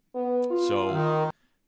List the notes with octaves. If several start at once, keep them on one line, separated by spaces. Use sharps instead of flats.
B3
F4
D#3